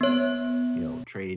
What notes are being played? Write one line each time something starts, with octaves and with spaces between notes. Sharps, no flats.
B3 C#5